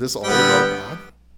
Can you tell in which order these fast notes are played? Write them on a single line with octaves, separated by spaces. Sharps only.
G3 B3 D3